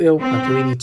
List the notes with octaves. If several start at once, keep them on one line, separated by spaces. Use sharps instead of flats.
C4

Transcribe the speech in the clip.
eu, pronto, eu edito